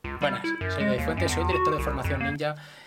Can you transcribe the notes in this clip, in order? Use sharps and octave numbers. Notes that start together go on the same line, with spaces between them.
C#2
G3
E4
F#2
G#3
D#2
F#2
E2
F#4
C2
F2
A#3